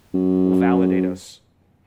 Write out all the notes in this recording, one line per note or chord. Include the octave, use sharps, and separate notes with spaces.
F#2